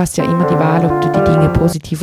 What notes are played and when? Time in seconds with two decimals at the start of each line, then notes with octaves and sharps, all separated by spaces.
0.20 C4
0.43 D3
0.66 D3
0.90 F4
1.14 G3
1.38 F2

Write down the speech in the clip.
hast ja immer die Wahl, ob du die Dinge positiv